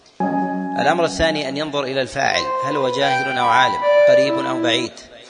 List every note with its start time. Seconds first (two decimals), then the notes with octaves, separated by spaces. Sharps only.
0.20 F#3 C#4 D#5 G#5
2.32 C5
2.69 B4
3.01 G5
3.41 B5
3.82 D5
4.26 E4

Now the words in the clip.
الأمر الثاني أن ينظر إلى الفاعل هل هو جاهل أو عالم قريب أو بعيد